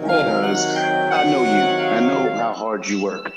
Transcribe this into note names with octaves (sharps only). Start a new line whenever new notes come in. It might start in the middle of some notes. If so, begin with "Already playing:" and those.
Already playing: C3 D#3 F#3
F5
F#5
G5
C3 D#3 F#3 F#5
F5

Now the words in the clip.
Oh. Because oh. I know you. I know how hard you work.